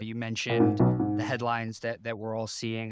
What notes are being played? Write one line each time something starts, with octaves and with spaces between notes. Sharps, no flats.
A#2
G#2
B1 B2
G#2